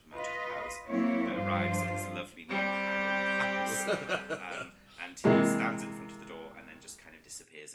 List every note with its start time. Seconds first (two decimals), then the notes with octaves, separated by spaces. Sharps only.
0.14 F4 B4 D#5
0.87 F#3 A#3 C4 E4 C#5
1.34 G2 F3 G3 F4 C5
2.49 G3 C4 G4
5.24 C3 E3 G#3 A#3